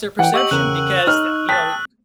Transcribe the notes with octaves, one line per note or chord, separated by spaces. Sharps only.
E3 F#5 G5
G4 D#5 C#6 E6 F#7
E2 C#3 A#4 F#6
D#4 F6
G5 A5 D#6 F#6 A6 B6